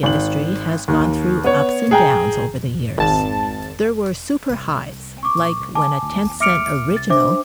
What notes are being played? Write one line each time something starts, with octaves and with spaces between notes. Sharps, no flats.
G#1 F#7
D#2
B3 C#5
G#4 G5 A#5
G#1 A5 A6
C#6 D6
G#5 A5 D6
E5 D6 F6 C#7 D7 F7
A6
D4 C5 E5 D6